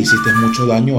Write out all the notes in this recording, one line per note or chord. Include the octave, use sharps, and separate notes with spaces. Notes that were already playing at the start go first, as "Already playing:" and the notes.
F#6
D6
G#6
D6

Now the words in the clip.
hiciste mucho daño